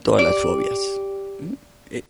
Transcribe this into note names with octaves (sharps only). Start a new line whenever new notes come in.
G4 D5